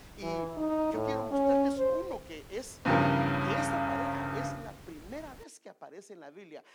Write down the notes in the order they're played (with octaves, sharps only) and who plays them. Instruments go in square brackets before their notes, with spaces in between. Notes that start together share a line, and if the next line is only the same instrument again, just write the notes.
[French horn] E3
D#4
A2
C#4
C5
[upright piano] E2 G2 C#3 F3 G4 A#4